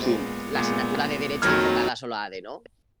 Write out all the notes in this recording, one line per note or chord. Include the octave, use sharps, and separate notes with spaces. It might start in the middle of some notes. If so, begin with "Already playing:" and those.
Already playing: A#2 G#3 B3
A#2 G#3 B3
F2 D#3 F#3 A#3 F6 G#6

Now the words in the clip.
la asignatura de Derecho enfocada solo a ADE, ¿no?